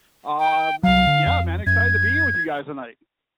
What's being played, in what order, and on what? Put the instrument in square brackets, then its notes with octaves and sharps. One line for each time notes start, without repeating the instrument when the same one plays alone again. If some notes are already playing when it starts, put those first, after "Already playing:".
[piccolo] G5
[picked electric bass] C2 F#3 [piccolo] F5
[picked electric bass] D3
F2
[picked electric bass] F#2 [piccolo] G#6